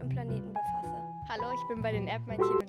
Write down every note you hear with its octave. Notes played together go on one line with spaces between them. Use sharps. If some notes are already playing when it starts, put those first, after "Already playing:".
C3
G#5
B5
A#2
F#4 G4 A4 C6 E6